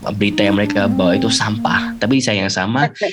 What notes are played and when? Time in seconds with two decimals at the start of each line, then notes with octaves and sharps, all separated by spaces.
0.26 D4
0.33 D#4
0.63 D4
0.81 A#3
0.92 C4
1.50 A#3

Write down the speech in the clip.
berita yang mereka bawa itu sampah, tapi di saat yang sama